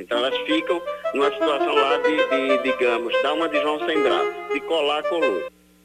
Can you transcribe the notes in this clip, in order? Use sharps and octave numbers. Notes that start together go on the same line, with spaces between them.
D4
B4
C5
C5
D5
E5
G#4
E4
F4
A4
B4
B4
C5
E5
D5
C5
B4
C5
E5
D5
F4
G#4
F4
G#4
G#4
D5
C5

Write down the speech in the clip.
Então elas ficam numa situação lá de, de digamos, dar uma de João sem braço, de colar, colou.